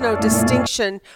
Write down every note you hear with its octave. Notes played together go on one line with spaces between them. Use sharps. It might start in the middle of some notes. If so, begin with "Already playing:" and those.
Already playing: F#2 C#4 F4 A4 D5
A2
A#2
B2